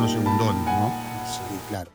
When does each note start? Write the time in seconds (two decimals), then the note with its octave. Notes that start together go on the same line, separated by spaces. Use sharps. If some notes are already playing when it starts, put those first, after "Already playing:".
Already playing: A#2 G3 A#3 D#4 G5 A5
0.26 A5 B5
0.67 F#5 G#5